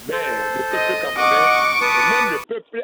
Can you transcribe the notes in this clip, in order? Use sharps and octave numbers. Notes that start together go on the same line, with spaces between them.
A4 C5
D#5
D#5 F#5 C#6 D6
B4 A5 D#6